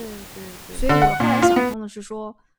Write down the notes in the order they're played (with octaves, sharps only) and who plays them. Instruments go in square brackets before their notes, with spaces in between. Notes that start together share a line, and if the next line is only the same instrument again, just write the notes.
[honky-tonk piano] D3
F#5
A#2
F4
B3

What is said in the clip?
对对对。所以我后来想通的是说，